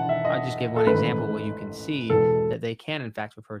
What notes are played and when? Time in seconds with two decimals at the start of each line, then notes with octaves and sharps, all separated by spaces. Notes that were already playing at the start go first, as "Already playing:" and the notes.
Already playing: E1 E2 D#3 F#5 A5
0.09 E5
0.25 D#5
0.76 A4
0.86 A1 G#2 D#3 A3 B4
2.10 E2 B2 G#3 A4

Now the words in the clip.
I'll just give one example where you can see that they can in fact refer